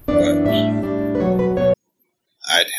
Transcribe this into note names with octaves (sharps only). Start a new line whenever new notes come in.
F#2 E3 B3 D4 D5
A2 G3 D4 E5
A2 G3 D4
B4
E2 B2 F#3 B3 C#5
B4
B2 F#3 B3 C#5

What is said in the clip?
but I'd